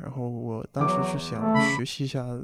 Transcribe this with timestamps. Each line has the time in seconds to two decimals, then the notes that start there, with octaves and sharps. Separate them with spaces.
0.79 E2 F#3 D6
1.37 A3
1.55 C#3 B5